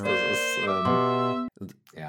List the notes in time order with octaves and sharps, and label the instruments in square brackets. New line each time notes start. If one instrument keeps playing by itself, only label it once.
[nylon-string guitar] A#3 [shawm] C5 [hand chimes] D5
[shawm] E5 [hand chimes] D6
[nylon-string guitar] B2 [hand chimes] G4 B4 C6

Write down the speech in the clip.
Ja. Das ist. Ähm, ja.